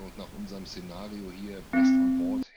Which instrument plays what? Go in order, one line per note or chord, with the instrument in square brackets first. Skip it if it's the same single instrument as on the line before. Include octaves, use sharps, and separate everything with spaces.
[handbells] C4